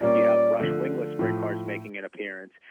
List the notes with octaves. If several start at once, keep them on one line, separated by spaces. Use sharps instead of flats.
A#2 G3 A#3 C#4 D5
D3 F3 A3
A2 F3 A3